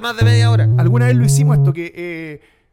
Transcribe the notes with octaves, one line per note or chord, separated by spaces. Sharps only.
A2
B2
C#3
D3
C#3